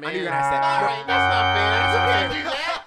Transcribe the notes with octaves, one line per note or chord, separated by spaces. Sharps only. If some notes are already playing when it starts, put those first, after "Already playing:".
C#3
F#2 F#5 G5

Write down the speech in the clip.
man. I knew you were gonna ask that. All No, right, that's not fair. That's you not can't fair. do that.